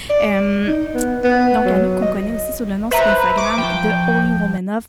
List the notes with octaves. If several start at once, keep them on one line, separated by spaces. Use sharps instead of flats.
D5
D#4
B3
B3
F#3
D#5
B4 C5 E5 A#5
C#6 D6
F3 G5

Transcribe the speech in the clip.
Euh, donc, Anouk, qu'on connaît aussi sous le nom sur Instagram de Holy Woman of.